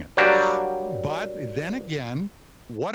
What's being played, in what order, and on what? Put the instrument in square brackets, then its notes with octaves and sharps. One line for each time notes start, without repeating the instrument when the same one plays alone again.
[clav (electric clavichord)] F#3 G3 A#3 D4 F#4 G4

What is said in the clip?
it. But then again, what